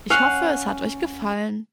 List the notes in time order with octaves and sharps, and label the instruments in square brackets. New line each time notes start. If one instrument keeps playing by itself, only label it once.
[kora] C#4 F5 F#5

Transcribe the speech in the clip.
Ich hoffe, es hat euch gefallen.